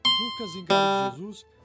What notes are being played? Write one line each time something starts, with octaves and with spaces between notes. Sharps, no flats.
C6
G3